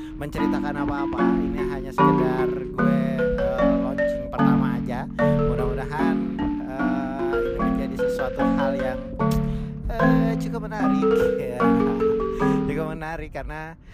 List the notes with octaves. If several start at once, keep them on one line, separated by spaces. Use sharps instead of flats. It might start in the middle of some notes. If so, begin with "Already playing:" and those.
Already playing: D#4
G3 B3 D4 E4
D4
E4
F#3 A#3 C#4 F4
F#4
D#3 F#3 B3 D4 G4
F#4
F#4
E3 G3 A#3
B4
C#5
F#3 A#3 C#4 D5
D5
D3 G3 A#3 C#4
D3 F#3 A#3 D5
A4
G#4
G3 A#3 C#4 F#4
D4
F#3 B3 D4 D#4
F4
A#4
C5
F#3 A3 C4
B4
C5
F#3 A#3 C#4 C5
C#5
C5
D3 F#3 A3
E3 A3 C4 C5
G3 C4
A4
A#4
B4
F#3 A#3 C#4 A#4
G#4
A4
G4
D#3 G3 C4 G#4